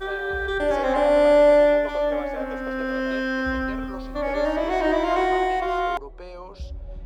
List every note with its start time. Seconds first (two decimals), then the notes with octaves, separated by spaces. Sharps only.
0.01 G4
0.48 G4
0.60 D4
0.71 C#4
0.83 C4
0.95 D4
1.88 D4
2.11 C#4
2.35 C4
4.15 D4
4.22 C#4
4.34 D4
4.45 D#4
4.57 E4
4.69 F#4
4.81 D#4
4.92 E4
5.04 F4
5.16 F#4
5.62 F4